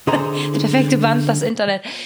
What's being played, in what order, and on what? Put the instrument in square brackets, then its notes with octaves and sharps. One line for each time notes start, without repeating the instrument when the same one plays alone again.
[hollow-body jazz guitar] D3 G#4 C5 D#5 A#5